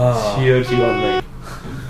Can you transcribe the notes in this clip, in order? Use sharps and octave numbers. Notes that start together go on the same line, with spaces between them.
F#4